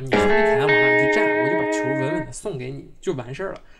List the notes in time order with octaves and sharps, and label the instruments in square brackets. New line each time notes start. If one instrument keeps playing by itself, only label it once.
[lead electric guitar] G#2 G3 [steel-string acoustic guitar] G#4
[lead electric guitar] A3
D#4